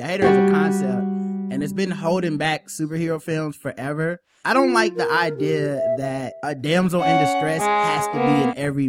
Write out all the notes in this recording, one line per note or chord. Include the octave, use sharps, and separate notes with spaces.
G3 F#4 G4
F4
A#4
G4
E5
C#4 F#5
G#3
A#3 B3